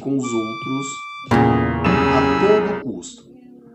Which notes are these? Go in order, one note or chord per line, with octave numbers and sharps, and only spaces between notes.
D6
E2 A#2 C#3
C2 F#2 G#5 B5 E6 E7